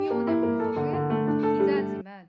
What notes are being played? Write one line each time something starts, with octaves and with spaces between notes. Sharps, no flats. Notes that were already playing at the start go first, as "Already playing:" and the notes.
Already playing: G4
A#3
E4
A#3
A4
D3
D3
A3
D4
A4
G3
G3